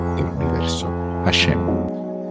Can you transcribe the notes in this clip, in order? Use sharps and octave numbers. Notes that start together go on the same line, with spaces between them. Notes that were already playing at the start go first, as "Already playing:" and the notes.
Already playing: F2
E2
F2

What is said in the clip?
del universo. Hashem.